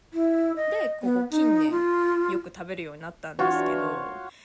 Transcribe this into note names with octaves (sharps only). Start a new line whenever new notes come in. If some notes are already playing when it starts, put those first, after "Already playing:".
E4
D#5
B3
D#4
F4
E3 D4 F4 F#4 C#5